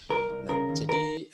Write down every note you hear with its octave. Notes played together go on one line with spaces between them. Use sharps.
C2 A#4
C2
C#3 A#4
D#2
D#2 A#4